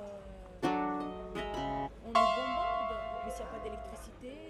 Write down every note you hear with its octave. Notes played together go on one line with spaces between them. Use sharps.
F#3 D4 F#4 A4
D#5
G#3 D#5 E5 A#5
C#3 B5
E5 F5 C6 C#6